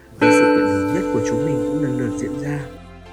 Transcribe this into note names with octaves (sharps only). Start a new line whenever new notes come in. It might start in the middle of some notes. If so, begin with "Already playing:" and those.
D4 A4 B4 F#6 D7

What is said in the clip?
những sự kiện lớn nhất của chúng mình cũng lần lượt diễn ra.